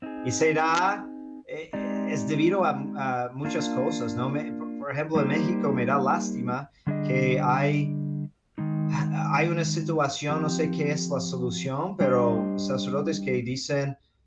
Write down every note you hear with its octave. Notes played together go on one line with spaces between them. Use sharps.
C4 D#4 G#4
G#3 C4 D#4 G4 D5
A#3 D4 F4
G3 A#3 D#4 G4 C5
D3 G3 D4 G#4 D#5
D#3 G#3 D#4
F3 C4 G4
G3 D4 G4 C5 D#5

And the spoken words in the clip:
y se eh, es debido a, muchas cosas, ¿no? por, ejemplo, en México me da lástima que hay hay una situación, no sé qué es la solución, pero sacerdotes que dicen,